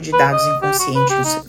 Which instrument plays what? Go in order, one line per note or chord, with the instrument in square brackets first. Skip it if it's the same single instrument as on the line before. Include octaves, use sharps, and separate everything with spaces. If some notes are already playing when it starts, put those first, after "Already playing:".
[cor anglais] B4
D#5
G4
F#4
B4
G4
D#4